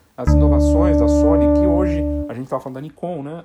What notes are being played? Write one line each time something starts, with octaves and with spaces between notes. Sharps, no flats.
D2 D4